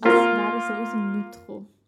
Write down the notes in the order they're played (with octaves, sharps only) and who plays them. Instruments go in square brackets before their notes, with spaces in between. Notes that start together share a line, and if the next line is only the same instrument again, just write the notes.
[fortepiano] A#3 F4 A#4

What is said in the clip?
Als wäre er so aus dem Nichts gekommen.